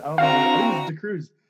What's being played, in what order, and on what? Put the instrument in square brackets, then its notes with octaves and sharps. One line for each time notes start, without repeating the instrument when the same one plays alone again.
[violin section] C4 D4 E4 [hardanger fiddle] F#4 A#5 [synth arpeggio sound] F5